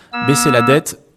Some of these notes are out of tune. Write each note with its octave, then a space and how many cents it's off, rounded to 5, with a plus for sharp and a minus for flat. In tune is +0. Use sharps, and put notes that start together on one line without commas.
A#3 +45 E6 +0